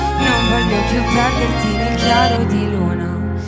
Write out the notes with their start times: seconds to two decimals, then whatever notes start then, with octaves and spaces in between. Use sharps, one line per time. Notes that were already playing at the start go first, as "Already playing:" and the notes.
0.17 C#5 A5 D#6 A6
0.66 A4 C5 E5 G#5
1.03 G#5 C#6 D6
1.49 F5
1.99 C#5 D5 F5 G6 D7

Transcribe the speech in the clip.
Non voglio più perderti nel chiaro di luna.